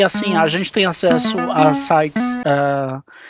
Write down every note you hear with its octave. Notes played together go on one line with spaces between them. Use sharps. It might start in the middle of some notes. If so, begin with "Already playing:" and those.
G#3
B3
A3
B3
C#4
A3
B3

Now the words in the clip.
assim, a gente tem acesso a sites ah,